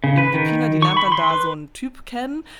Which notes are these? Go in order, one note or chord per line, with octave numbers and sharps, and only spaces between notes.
C#3
B4
D#3
C#6
B5
C6
B4